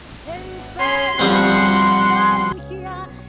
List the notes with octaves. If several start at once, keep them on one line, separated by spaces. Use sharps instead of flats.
C#4 B5 C6
F3 G3 C4 F#5 C6